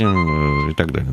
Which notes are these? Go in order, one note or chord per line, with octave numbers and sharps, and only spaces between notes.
D#6
C6
C6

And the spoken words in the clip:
им э, и так далее.